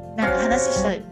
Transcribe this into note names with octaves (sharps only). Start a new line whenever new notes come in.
C3 C#4 F#4 F5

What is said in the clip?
なんか話した